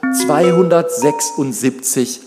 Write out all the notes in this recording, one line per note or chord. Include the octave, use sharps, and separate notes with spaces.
C4
F#4
B4
A#5